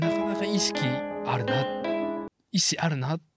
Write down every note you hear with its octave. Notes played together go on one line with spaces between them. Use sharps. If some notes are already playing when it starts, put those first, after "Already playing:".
G#3 E4
G#4
G#3
G#4
C4 D4
G#4
G#3
B4
C4 D4
G#3
G#3 E4
D4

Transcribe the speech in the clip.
なかなか意識あるな。意思あるなっ